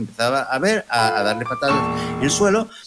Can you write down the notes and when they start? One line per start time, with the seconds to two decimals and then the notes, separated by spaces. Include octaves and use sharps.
0.98 F4 A4 B5
1.46 D6
1.68 E1 A#2 A5 C#6 E6 E7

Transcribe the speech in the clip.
Empezaba a ver, a, a, darle patadas en el suelo